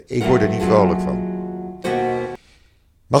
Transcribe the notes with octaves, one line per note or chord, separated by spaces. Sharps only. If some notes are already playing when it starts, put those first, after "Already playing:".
E2 A2 E3 F#3 A#4 F#5
D#2 F#3 F4 G#4 A5
D#2 B2 A#3 F#4 C5